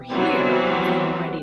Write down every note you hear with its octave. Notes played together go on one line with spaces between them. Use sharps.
E3 F#3 G3 B3 C4 E4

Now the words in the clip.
here than ready